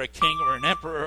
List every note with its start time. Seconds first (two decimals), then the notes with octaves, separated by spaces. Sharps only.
0.22 D6